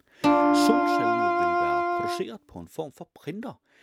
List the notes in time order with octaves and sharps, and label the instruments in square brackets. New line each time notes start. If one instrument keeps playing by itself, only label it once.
[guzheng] D4 [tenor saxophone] F4